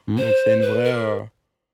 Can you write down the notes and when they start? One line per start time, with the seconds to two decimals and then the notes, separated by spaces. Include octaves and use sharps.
0.18 C5
0.62 B4
0.84 A#4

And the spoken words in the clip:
Mhm. Donc il y a une vraie, euh,